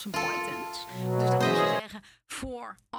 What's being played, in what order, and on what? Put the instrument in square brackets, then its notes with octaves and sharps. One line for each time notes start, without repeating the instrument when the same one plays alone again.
[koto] F4 A4
[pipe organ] B2 F#3
[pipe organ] E3 C#4 G#4 [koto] C5 D#5 E5